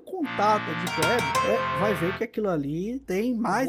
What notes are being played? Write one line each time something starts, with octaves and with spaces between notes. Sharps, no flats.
A#2 F3 A#3 D4
F2 D3 A3 A#4
A#4
A#4
C5
F2 C3 F3 A3